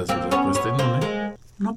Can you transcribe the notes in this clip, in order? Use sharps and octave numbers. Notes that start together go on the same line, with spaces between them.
A#3 C4
B3 C#4
B3 C#4
A#3 C4
G#3 A#3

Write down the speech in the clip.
de su respuesta inmune, no